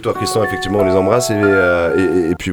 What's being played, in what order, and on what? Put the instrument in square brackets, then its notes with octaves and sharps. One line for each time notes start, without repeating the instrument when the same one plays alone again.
[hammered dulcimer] F#4
[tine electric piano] A6
[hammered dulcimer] A4 [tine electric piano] E5
[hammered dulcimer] F5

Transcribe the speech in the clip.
Twerkistan, effectivement, on les embrasse. Et, euh, et, et- puis